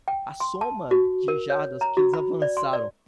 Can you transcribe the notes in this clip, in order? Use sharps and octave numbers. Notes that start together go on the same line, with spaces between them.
G5
C6
A5
F#4
A#4
C#5
A#5
F#4
B5
D5
C6
D5